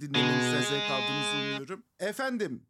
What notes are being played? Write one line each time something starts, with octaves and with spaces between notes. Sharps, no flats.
B2 G#3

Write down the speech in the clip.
dinlemenizden zevk aldığınızı umuyorum. Efendim